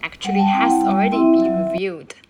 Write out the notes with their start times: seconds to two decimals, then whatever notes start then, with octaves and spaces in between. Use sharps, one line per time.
0.24 G3 F#5
0.34 G5
0.39 A5
0.54 C4 E4 G5
0.68 F#5
0.83 G3 G5
1.12 C4 E4 E5
1.42 F#3